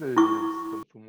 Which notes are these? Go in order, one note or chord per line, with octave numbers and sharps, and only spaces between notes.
E4 C#6